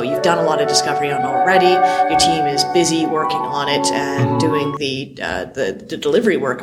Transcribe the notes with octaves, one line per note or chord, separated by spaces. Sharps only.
F#4 A4 C#5 E5
C#5
D5
E5
D5
E5
F#5
D4 G4 C#5
D4 F#4 B4
F#5
G5
C#6
B5
G5
A5
B5
C#4 F#4 A4 C#5 A5
B5
A5
B5
C#6